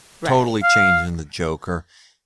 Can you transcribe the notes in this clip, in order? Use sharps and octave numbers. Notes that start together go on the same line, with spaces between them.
F5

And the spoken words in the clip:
right. totally changing the Joker